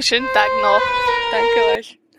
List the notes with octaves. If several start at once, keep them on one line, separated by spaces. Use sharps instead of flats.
C5
B4
A#4
A#4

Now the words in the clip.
Schönen Tag noch. Danke euch.